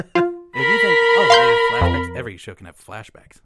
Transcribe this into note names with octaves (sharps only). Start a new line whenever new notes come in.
F4
A#4 B5
F5 C6 G6
F2